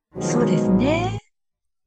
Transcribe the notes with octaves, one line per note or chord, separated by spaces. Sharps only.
B2 D#3 F3 F#3 G#3 D#4
A1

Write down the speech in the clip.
そうですね。